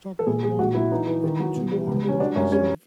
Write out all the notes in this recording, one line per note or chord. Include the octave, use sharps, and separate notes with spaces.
A4
A#2 G#4
G3 G#4
A#1 F#4
F#3 E4
E3 D#4
E3
D#3
F#3
B2
G3
C#2
G3
C#4
F#3 D4
F#2 C#4
G3 C#4